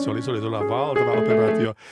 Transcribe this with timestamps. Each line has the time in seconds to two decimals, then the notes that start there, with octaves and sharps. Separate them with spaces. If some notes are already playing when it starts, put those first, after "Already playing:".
Already playing: C#4 D4
0.61 G#4
0.96 G#4
1.13 A3
1.30 A3
1.48 A3